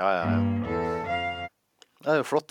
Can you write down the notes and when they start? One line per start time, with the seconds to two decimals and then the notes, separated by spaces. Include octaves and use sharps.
0.21 G2 A#3
0.64 E2 A4
1.06 F2 F5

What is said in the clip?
ja, ja. ja. Det er jo flott.